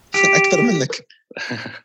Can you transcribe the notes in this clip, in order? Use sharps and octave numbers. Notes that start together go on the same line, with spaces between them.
G4